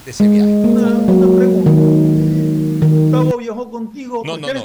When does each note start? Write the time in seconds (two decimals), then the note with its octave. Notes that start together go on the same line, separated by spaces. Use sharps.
0.20 G#3
0.64 A#3
1.08 F#3
1.66 D#3
2.82 D#3